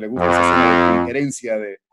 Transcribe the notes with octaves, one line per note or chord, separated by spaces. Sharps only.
F2